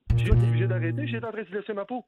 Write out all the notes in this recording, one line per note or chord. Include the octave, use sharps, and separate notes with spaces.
A#2
A#2